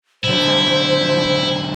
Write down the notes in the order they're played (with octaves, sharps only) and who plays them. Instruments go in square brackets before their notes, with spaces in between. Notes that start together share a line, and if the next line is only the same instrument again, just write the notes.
[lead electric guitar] B1 D3 [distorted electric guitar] E4 [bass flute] C5